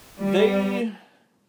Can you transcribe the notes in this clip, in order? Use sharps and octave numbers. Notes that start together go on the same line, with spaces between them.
G3